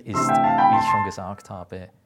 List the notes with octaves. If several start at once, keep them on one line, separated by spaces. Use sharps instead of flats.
C3 E3 A3 D4 C6 E6
E5 G5
F5 A5
G5 B5
A5 C6
A5 C6